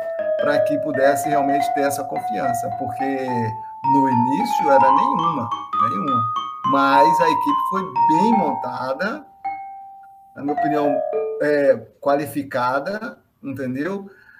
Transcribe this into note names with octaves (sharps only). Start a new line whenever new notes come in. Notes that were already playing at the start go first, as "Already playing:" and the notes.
Already playing: E5
D#5
D5
D#5
E5
F5
F#5
F5
F5
F#5
F#5
F5
F#5
G5
A5
A#5
A5
G#5
A5
G#5
A#5
B5
C6
C#6
C#6
D6
C#6
D#6
D6
D#6
C#6
C6
A#5
B5
C6
C#6
A#5
A5
G5
G5
F#5
F5
D5
D#5
A4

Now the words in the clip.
para que pudesse realmente ter essa confiança, porque no início era nenhuma, nenhuma. Mas a equipe foi bem montada, na minha opinião, é, qualificada, entendeu?